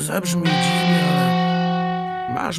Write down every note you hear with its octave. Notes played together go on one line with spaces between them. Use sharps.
F3
F#4 G5